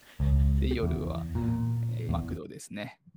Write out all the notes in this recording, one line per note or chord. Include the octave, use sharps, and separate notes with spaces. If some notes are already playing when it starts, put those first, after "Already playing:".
C#2
E2
A#2
E2